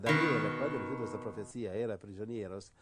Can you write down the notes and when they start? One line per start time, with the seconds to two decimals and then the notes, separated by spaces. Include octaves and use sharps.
0.06 B2 D#3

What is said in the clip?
Daniele, quando ricevuto questa profezia, era prigioniero,